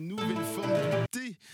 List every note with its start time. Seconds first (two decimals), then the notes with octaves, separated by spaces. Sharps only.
0.18 A2 A4
0.36 E4
0.63 C3 D4 E4
0.75 D#3 E3 G#3
0.91 A#2 E3 G4